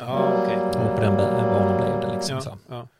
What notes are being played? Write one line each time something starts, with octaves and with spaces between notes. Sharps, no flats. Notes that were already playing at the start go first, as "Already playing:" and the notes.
F#3 G3 A#3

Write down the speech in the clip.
Ja, okej. Och på den ba- banan blev det liksom Ja, så. ja.